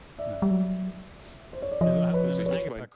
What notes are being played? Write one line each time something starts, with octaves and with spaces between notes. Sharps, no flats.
D5 E5
G3
F#3
C5
C#5
D5
F3 C#5 D#5
B4 C#5
B4 C#5